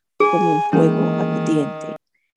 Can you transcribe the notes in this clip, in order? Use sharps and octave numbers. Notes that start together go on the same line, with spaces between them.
G#4 G#5
D#3 E3 G#3 A#3 C#4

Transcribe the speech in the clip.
como un fuego ardiente.